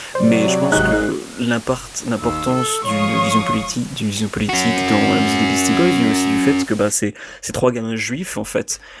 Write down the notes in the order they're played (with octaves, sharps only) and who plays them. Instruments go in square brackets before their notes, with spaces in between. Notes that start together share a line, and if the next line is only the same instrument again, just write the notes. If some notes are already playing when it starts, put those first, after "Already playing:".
[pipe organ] C3 F#3 [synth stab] C5 [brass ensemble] D5
[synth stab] G#1 G#3 [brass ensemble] A#2 [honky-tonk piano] D#4 F#6
[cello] D#2 [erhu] E6
[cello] A4
[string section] F3 C#5 D#6 [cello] G#3 F5 [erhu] C#6
[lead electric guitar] C#4 F#4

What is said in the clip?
mais je pense que l'importance d'une vision politique, d'une vision politique dans la musique des Beastie Boys vient aussi du fait que bah c'est ces trois gamins juifs en fait